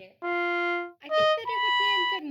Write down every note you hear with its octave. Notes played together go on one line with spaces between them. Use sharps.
F4
D#5
B5